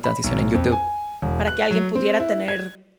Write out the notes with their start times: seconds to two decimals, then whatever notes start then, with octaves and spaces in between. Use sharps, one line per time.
0.04 B5
0.24 B1
0.54 F2
0.72 G#5
1.22 E1
1.47 F#6
1.71 F#3
1.95 C4
2.20 E4
2.48 G#6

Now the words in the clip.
transición en YouTube. Para que alguien pudiera tener